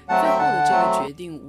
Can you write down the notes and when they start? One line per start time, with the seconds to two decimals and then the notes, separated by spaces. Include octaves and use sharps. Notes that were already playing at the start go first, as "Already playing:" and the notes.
0.09 F#3 A3 C4 F#5 A5
0.24 E5 G5
0.38 D3 F#5 A5
0.69 F#3 A3 C4